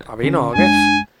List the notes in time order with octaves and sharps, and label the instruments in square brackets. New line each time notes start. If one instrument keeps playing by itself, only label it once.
[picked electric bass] D3 C#4
[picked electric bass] F#2 G#3 [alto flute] D4 [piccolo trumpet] G#5